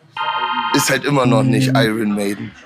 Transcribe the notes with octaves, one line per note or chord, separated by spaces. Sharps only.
A5 A#5 C6 D#6 F6 G6
C3 C4